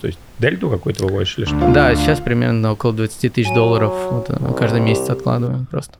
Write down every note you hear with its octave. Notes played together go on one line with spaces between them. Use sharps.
D2
F4
F#3 G#5
C2
G4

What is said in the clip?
То есть дельту какую-то выводишь или что? Да, сейчас примерно около 20 тысяч долларов вот, э, каждый месяц откладываем просто.